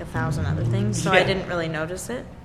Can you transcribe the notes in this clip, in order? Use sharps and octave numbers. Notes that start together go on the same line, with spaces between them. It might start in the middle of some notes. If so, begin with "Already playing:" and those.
B2
D3
F#2
D#3
A#2